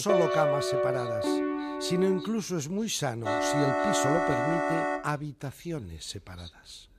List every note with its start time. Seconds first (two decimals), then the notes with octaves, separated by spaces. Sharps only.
0.09 F#4 D5 E5
1.24 D4 F#4
3.25 D4 F#4 E5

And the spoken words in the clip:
solo camas separadas, sino incluso es muy sano, si el piso lo permite, habitaciones separadas.